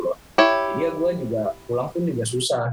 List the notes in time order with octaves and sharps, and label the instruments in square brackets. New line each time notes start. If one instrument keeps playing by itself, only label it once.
[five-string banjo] E4 G4 C#5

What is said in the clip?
loh. Jadi ya gue juga pulang pun juga susah